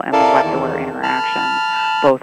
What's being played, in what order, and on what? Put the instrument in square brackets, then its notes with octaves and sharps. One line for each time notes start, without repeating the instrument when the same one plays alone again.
[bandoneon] E4 A4 A#4 D5 F5 A5
E2 D#3
A5 B5 F6